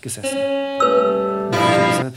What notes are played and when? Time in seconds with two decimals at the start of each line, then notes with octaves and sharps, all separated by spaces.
0.24 C#4
0.80 G3 A3 B4 E6
1.53 G2 F3 E4